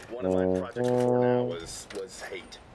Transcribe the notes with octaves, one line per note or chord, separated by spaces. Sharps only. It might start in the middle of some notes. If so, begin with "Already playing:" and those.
F#2
B2